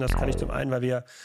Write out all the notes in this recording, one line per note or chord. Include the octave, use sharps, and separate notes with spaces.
F1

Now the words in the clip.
Das kann ich zum einen, weil wir